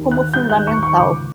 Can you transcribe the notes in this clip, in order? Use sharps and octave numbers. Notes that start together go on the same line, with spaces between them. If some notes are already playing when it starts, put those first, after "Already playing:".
Already playing: D#2
D#3 F#6
G3 G6
F#6
D#2
C#6
D#2
C#6
C#2 D6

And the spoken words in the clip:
como fundamental,